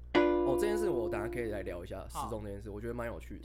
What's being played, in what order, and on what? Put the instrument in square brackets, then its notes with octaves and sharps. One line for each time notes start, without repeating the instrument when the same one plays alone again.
[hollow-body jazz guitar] D4 F4 B4